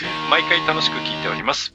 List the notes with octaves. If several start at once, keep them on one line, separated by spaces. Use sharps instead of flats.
D#2 D#3